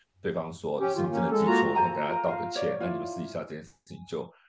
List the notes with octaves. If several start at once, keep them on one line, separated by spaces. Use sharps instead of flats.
C#4 G4
D#3 F4
A#3 C#4
G#3 A4
A#3 F4 F#4 A#5
A4 C5 G#5 A#5
F4 A#4 A#5
F4 F5
C#5 D5
E4 F4